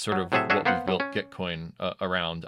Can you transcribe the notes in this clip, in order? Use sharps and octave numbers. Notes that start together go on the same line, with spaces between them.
F#3
A2 C3 F#3 G#4 A4 E5
C#4 D4 F#4 G#4 A4 E5
A#3 B3 C5 F5 F#5
F#2
C#4